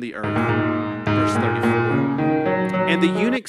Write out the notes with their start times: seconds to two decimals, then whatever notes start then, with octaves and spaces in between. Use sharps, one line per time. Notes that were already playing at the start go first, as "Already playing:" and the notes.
0.24 G#2
0.36 A#2
0.49 G#2
1.07 G#2
1.35 A#2
1.63 A#2
1.91 C#3
2.18 D#3
2.46 F#3
2.74 F#3
3.15 G#3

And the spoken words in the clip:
the earth. Verse 34 And the eunuch